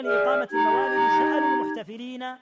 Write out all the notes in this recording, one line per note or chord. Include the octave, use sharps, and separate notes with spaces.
G#4 D5 E5 F6
D#4 G4 A#5 G#6